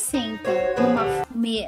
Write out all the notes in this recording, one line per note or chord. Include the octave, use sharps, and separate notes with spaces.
D#4
F#4 C5 C#5
F3 G#4 B4 C#5
D3 G3